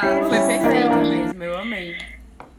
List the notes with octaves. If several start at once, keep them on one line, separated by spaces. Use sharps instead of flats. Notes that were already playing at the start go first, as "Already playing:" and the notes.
G3 C#4 E4 G4
G3 C#4 E4 G4
E3 A#3 D4 A#4
E3 A#3 D4 A#4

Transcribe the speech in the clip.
Deus Foi perfeita mesmo, eu amei.